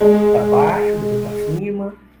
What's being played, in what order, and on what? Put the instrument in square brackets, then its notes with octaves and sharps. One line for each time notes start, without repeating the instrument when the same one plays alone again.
[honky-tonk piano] G#3